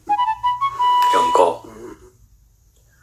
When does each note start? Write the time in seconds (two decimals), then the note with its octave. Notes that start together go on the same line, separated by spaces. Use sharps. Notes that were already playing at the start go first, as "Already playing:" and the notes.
0.09 G#5
0.18 B5
0.26 A5
0.44 B5
0.61 C#6
0.79 B5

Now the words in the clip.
やんか。